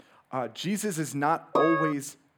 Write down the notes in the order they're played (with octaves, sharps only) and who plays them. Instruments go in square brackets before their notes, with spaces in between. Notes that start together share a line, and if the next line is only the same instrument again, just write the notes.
[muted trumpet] C#5 [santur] D#6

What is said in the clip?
uh, Jesus is not always